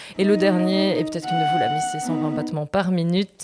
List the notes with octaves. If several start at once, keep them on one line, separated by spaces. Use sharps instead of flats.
D#4 D#5
F#5
B3 D#4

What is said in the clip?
Et le dernier et peut-être qu'une de vous l'a mis c'est 120 battements par minute.